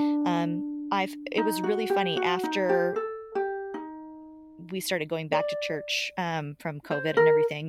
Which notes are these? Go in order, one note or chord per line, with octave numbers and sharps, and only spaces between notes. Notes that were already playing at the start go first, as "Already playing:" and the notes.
Already playing: D4
D#4
F#4
G4
F#4
D#4
G4
A4
G4
D#4
D5
C5
A#4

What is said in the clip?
um i've it was really funny. After we started going back to church um, from COVID and everything.